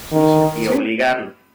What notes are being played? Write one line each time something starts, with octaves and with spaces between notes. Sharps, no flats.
D#3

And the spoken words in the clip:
Sí, sí. Y Sí. obligarlo,